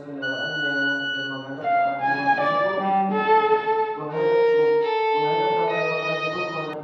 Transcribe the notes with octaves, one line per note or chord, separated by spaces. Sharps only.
F#6
F5
G#5
D5
G3
A4
A4
A#4
A4
D#5